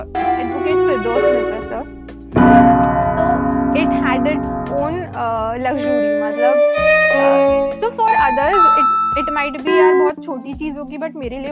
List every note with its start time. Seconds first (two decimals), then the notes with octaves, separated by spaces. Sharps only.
0.15 E4 F4 G4 F#5 G5
0.49 F#4
1.15 G#4 A4 D5
2.36 B1 C#3 F3 F5 B5 F#6
5.73 D4
6.33 D5
6.75 D#5
7.13 C#4
8.08 A5
8.53 E6
9.67 F#4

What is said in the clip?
Advocate Firdos Mehta, sir. Hmm. So, it had its own luxury. Matlab, so, for others, it it might be यार बहुत छोटी चीज़ होगी but मेरे लिए